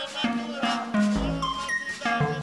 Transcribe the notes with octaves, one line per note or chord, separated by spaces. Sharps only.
A#3
A#3
G#3
A1
C6
A#6
A#3
D3